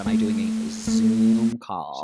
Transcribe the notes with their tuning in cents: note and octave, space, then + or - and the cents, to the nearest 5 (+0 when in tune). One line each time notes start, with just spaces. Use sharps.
A3 +5
A3 +30